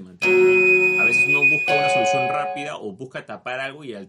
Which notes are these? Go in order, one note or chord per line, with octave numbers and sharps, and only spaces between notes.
D#2 F#3 D#7
G#3 C#5 F#5